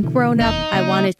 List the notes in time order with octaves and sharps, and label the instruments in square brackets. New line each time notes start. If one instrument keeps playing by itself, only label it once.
[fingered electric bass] B2 D3 E3
[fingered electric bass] F1 E2 [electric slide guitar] D#4
[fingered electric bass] C#3 A#3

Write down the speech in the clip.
grown up, I wanted